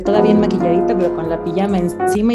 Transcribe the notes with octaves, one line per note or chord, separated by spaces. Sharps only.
F4
G#2 F3 G#3 B3 F#4
F4
F#4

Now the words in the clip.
toda bien maquilladita, pero con la pijama encima